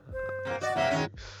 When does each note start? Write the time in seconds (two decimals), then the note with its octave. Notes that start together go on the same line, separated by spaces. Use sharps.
0.13 C5
0.45 C3 A#3
0.61 F#4 D5 D#5
0.76 C3 F#3 A#3 E5
0.91 D#3 G#3 C#4